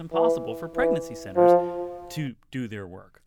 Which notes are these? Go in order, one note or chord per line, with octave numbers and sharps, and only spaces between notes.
E3
E3
F3